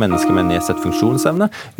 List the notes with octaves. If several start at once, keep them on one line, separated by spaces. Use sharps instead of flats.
D#4 F4 F5 A#5 D6 D#6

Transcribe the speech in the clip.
mennesker med nedsatt funksjonsevne samfunnet.